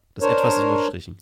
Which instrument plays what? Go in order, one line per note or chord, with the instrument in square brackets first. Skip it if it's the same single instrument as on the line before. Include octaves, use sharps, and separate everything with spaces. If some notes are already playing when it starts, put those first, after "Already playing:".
[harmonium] D4 A#4 C5 C#5